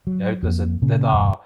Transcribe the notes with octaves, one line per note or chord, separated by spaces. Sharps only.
F#3
F2 A#3
A#2 C#3
E1 G2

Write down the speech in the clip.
ja ütles, et teda